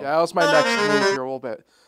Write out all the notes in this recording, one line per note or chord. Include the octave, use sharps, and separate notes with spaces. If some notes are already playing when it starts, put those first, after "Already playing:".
D4
C4
A#3
G#3
G#3
G3